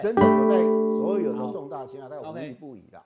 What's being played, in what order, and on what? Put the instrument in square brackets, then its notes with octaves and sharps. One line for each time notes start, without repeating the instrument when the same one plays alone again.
[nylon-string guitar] A3 D4 [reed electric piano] G4 B5